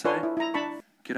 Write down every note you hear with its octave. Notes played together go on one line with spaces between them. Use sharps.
D4 F4 B4 C#5 G#5 C6
E4
E4 A#5
D4 A5 B5 C#6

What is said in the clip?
say? Get